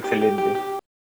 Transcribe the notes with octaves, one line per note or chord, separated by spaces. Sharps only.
G4
G4
G4
G4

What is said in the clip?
excelente.